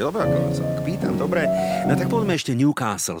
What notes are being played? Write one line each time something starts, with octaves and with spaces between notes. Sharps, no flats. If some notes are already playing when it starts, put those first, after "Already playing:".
E2 C#3 F3 D5
D#5
F#2 D#3 F#3
E5
F#5
F5
C#2 C3 D#3 F#3 F#5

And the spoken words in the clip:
Dobre, tak pýtam. Dobre, no tak poďme ešte Newcastle.